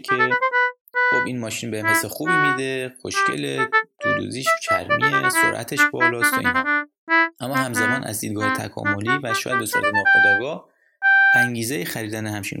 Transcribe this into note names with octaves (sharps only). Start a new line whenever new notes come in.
G4
A4
B4
C5
B4
B4
E4
F#4
G4
A4
A4
D5
E5
E5
D5
A4
G4
F#4
E4
D4
E4
D4
C4
B3
C4
D4
E4
C4
B3
C4
D4
F#4
G4
G4
B4
D5
A5
G5
G5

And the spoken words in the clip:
که خب این ماشین بهم حس خوبی میده خوشگل دودوزیش چرمیه سرعتش بالاست و اینها. اما همزمان از دیدگاه تکاملی و شاید به صورت ناخودآگاه انگیزه خریدن همچین